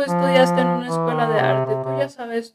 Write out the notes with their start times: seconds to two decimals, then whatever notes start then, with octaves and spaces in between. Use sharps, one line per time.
0.08 F3
0.86 E3
1.13 D#3
1.38 C3
1.66 C3
1.84 C3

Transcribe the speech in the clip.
estudiaste en una escuela de arte, tú ya sabes